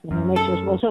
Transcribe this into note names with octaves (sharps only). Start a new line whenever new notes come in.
F#2
A4